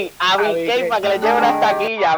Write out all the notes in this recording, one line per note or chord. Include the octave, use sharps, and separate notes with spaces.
A2
D4 G#4
D#3
G4